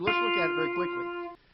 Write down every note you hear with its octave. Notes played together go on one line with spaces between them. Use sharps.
F4